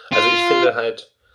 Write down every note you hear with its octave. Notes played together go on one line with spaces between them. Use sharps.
F4